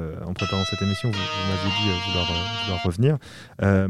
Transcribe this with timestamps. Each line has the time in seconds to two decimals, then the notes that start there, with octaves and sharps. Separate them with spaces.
0.40 E5
1.14 A#4 D#5
1.67 F5 A#5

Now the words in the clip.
en préparant cette émission, vous, m'aviez dit vouloir, vouloir revenir